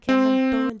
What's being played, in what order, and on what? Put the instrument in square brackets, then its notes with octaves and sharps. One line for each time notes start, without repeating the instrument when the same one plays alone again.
[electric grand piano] C4